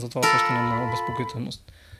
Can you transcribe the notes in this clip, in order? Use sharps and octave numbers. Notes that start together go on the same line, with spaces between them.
F4 A4 A#4 A5 B5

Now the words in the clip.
За това усещане на обезпокоителност.